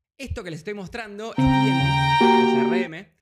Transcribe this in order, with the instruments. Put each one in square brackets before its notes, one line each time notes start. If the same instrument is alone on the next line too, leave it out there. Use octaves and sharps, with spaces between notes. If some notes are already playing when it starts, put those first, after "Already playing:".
[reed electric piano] C#3 C4 [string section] G5 A#5
[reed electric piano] D#2 C#3
A#3 F#4 G4